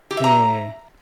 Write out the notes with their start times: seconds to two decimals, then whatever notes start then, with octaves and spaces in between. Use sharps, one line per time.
0.11 G4
0.17 E5
0.24 A#5